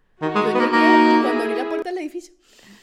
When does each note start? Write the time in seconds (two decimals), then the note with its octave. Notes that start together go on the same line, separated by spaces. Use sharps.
0.22 D#3 D#4 F#4
0.35 G#3
0.54 B3
0.59 A#3
0.72 A#3 D#4 F#4
1.23 E4 G#4